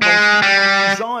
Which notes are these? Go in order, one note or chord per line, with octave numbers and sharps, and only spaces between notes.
G#3
G3